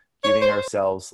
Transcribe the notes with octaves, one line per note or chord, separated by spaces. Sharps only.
C#5
C5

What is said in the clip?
giving ourselves